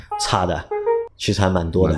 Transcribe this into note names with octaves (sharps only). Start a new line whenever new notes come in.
G#4
G#4
A#4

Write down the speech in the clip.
差的其实还蛮多的。